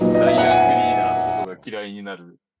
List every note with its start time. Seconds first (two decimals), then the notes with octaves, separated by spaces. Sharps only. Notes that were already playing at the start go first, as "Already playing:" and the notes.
Already playing: A#2 F#3 B3 D#4 D#5
0.15 D#5
0.26 E5
0.38 F#5
0.50 G#5